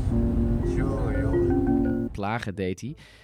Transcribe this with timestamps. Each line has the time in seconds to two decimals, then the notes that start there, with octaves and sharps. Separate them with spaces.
0.11 A#2 C#4
0.28 C#4
0.37 A#2
0.45 C5
0.63 C3 F4
0.77 D#3 C#4
0.89 C#3
0.98 C#4
1.15 C#3 C5
1.33 F4
1.41 C3
1.50 C#4
1.67 A#2 C#4
1.85 C5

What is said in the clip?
Jongen, jongen. Ja, klagen deed hij.